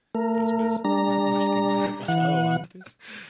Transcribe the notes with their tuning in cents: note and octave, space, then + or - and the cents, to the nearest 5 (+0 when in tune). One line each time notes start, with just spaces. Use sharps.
A3 +35 A#4 +0
G3 +35 D4 +0 A#5 +0
E3 +0 F#5 -25